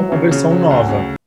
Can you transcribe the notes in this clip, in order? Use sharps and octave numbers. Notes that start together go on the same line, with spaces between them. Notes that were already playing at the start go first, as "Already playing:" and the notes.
Already playing: F#3
C#3
C#3
F#3
D2
C#3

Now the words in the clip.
uma versão nova.